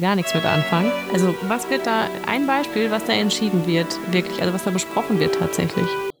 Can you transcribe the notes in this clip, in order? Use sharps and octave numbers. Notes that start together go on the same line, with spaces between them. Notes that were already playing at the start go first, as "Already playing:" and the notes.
F#3 A#3 C#4 C#5 E5
B4 D5
G4 B4
F#3 B3 D4 F#4 A#4
E4 G4
E4
E4
D3 F#3 A#3 D4
D4 F#4
E3 G3 A#3 E4
E4
E4
D3 G3 C#4 E4
E4 G4
G4 B4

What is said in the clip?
gar nichts mit anfangen. Also was wird da, ein Beispiel, was da entschieden wird, wirklich, also was da besprochen wird tatsächlich?